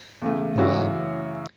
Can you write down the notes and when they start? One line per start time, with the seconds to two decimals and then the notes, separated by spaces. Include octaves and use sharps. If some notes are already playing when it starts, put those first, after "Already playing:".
0.22 E2 C#3 A3
0.57 F#2 C#3 E3 C#4 F#4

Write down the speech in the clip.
No a